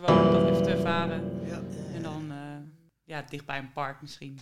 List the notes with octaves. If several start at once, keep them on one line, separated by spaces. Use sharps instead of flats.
C2 F#2 A#2 E3